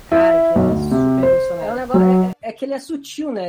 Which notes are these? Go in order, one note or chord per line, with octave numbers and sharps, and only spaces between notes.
E4
B1
D2
C3
C5
F#3